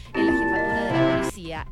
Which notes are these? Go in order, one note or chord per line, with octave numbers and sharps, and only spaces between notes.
A#2 C4 E4 G4 A5
A#3 D#5
C3 E4